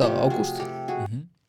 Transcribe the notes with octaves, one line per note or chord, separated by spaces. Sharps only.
C3 F3 A3 C4 F4 G4
F#4 G#4
G4 A4
F#4 G#4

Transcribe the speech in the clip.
ágúst Mhm.